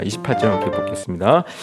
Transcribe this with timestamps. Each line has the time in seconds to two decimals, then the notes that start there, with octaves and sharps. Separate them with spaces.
0.12 F3
0.32 G2 F5
0.42 D5
0.52 G2 A4
0.62 C5
0.72 G2 D5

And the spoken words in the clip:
28절 함께 보겠습니다.